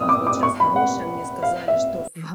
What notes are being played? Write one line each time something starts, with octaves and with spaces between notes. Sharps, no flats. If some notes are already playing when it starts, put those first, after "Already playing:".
Already playing: D#6 E6
D6
D6
C#6
B5
F#5
F5
E5